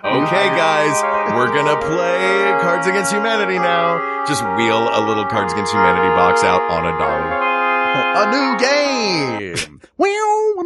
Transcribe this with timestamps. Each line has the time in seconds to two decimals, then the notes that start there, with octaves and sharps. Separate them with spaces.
0.03 G#3 D#4 G4 D#5 G5
0.91 D#5 G5
1.02 C#5 F5
1.13 C5 D#5
1.30 G#4
1.35 A#4
1.80 A#3 C#4 G#4
2.24 G#4
2.46 G#4
2.68 A#4
3.56 C#4 G4 G#4
4.44 A#4
5.32 A#3 F4 G#4
5.76 A#4
5.98 A#4
7.02 C#5
7.08 C4 F4 G#4 C5
7.30 C#5 F5
7.41 C6 D#6
8.40 A#5 C#6
8.63 G#5 C6
8.84 C4 D#4 G#4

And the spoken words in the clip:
Okay, hired- guys, we're gonna play Cards Against Humanity now. Just wheel a little Cards Against Humanity box out on a dolly. A new game.